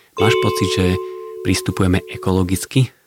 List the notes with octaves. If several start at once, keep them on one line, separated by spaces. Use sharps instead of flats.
F#4 A4 C6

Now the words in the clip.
máš pocit, že pristupujeme ekologicky